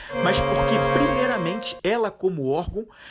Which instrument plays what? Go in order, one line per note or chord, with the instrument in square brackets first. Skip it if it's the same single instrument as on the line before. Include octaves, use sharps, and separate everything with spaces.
[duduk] C#3 [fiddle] A#3 C5 [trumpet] C#5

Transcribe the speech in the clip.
mas porque primeiramente ela como órgão